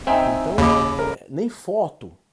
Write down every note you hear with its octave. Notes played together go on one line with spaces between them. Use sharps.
C4 D#4 E5 G5 G#5
D#2 C#3 D#5 B5 D6
A#4